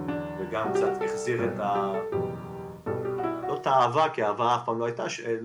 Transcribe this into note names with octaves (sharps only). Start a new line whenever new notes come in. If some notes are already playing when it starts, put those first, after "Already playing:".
Already playing: E2 D3 F#3
D4
C2 C3 G3 F#4
G4
F#4
A4
C2 B2 F#3
G4
A4
F#1 E2 B2 G3 G4
C2 B2 G3 A4
G4
F#4
E4
F#4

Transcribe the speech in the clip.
וגם קצת החזיר את, ה, זאת אהבה, כי אהבה אף פעם לא הייתה, ש...